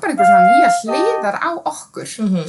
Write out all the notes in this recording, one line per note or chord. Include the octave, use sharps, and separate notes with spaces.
F5
G4 D#5 A5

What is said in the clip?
bara einhver svona nýja hliðar á okkur Mhm.